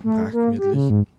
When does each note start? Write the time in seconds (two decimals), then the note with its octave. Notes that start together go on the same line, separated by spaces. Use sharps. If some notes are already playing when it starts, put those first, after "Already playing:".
0.04 A3
0.33 A#3
0.59 G4
0.74 C#3
0.90 G#2